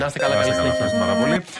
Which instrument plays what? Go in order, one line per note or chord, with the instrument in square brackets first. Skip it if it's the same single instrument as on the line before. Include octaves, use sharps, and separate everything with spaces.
[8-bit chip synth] C5
[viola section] C4 [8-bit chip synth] D#5
[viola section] A#3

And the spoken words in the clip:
Να είστε καλά, καλή συνέχεια. Ευχαριστούμε πάρα πολύ.